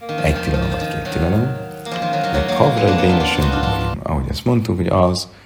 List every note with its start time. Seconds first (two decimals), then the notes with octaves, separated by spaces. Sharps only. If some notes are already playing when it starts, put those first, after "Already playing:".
Already playing: A#3
0.09 D#3
0.18 F3
0.27 D#3
0.36 F3
0.45 D#3
0.54 F3
0.62 D#3
0.71 F3
0.81 D#3
1.05 D#3 F#3
1.86 A#3
1.91 F3 G#3
2.02 D#3
2.13 D#3 F#3
2.24 D#3 F#3
2.34 F#3 A#3
2.48 F#3 A#3
2.63 F#3 A#3
2.77 G#3 B3
2.87 A#3 D4
2.98 B3 D#4
3.09 D4 F4
3.20 D4 F4
3.31 D4 F4
3.41 D#4 F#4
3.52 D4 F4
3.63 D4 F4